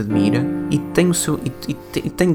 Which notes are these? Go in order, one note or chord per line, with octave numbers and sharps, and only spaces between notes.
G2 D3 F3 D4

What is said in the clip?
admira e tem o seu e, e, e tem